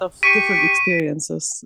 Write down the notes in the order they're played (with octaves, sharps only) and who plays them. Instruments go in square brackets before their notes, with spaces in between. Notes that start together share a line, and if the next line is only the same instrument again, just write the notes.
[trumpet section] G4 C#6 [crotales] B6 D7 D#7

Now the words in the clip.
of different experiences